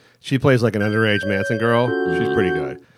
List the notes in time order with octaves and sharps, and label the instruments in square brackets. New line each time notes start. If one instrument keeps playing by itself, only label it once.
[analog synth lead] G6
[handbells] C#5
[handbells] C#4 F4 A4 [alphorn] F#4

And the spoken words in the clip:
She plays like an underage Manson girl. Mm-hmm. She's pretty good.